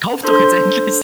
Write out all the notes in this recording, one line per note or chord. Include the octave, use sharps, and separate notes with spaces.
D4 A4 C5 C6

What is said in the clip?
Kauft doch jetzt endlich.